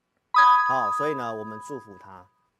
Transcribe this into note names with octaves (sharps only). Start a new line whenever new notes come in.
B5 D#6 G#6